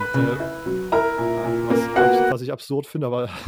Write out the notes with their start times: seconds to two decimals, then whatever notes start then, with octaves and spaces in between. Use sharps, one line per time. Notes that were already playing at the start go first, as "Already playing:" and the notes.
Already playing: B4 B5
0.14 C#3
0.40 E4
0.66 F#3
0.92 E4 A#4 A#5
1.18 A#2
1.44 A#2
1.70 A#3
1.96 B3 F#4 F#5